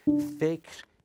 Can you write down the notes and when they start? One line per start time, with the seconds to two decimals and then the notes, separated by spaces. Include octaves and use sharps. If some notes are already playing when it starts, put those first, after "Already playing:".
0.07 D4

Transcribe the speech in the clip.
فکر